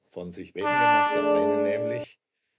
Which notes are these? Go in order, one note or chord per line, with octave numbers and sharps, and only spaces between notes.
D4
A3 D4 G#4 D5